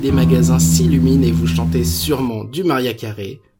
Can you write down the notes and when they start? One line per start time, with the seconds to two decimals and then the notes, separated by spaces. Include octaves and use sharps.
0.09 E2 D#3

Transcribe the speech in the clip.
des magasins s'illuminent et vous chantez sûrement du Maria Carré.